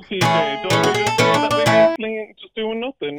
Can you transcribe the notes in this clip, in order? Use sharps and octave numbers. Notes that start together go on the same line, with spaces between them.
E3 A3 C#4 G#4
E3 A3 C#4
F#4
G#4
A4
E3 A3 C#4 B4
D4
D4
E3 A3 C#4 E4